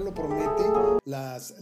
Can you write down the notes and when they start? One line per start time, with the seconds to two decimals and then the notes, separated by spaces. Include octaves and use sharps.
0.16 G#2 E3 A4
0.31 G4
0.40 A4
0.46 G#4
0.60 A4
0.74 A#2 F#3 G#4